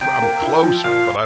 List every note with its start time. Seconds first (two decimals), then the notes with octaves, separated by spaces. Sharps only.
0.01 C3 G5
0.22 A#3
0.42 E4
0.63 F3
0.84 A#2 F5